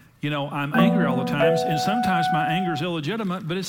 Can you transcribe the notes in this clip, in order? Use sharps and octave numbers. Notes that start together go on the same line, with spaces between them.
F3 A#3 B3
B4 E5 F#5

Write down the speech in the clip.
you know, I'm angry all the times, and sometimes my anger is illegitimate, but it's